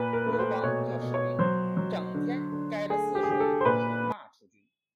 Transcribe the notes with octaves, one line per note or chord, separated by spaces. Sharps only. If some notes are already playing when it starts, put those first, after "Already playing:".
Already playing: A#2 B4
A#4
A3
B4
C5
B2 C#5
B2
C#5
F#3 C5
F#3
D3
D3
A3 G#4
G4
G#4
D3 G4
A4
C5
A#2 B4